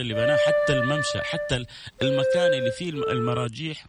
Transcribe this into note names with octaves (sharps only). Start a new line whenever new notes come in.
D5
C5
A4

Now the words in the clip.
اللي بناه. حتى الممشى حتى المكان اللي فيه المراجيح